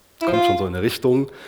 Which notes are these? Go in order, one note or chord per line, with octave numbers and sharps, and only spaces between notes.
E4
F3
F4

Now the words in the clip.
kommt schon so in eine Richtung,